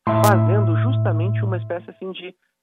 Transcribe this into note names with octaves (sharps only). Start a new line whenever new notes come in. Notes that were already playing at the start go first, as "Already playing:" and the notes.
A2 E5 C6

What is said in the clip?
fazendo justamente uma espécie assim de